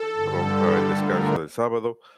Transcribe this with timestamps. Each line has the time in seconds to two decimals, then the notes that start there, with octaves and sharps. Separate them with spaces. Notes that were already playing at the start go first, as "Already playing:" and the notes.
Already playing: A4
0.14 G2 D3 G3
0.93 D3 F3 A3 D4 A#4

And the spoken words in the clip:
rompa el descanso del sábado,